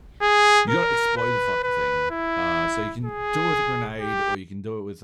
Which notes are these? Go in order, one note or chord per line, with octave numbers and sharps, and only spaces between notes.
G#4
A#4
B4
B4
E4
G#4
G4